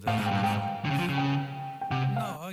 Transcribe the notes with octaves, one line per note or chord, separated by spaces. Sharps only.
A2 F5
G#2
G2 G5
G#2 G5
D3
C#3
F3
C#3
G5
G5
C3 F#5
F5